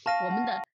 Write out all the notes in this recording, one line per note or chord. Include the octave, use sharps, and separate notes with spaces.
F5 A5 C#6 F6 A#6 D#7
F#5